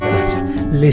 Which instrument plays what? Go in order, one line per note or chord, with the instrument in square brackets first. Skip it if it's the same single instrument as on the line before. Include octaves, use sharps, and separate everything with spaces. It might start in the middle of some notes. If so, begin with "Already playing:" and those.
Already playing: [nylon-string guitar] G2 [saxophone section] D4 F#4
[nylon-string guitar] G4
C#4
A2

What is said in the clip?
grasa. Le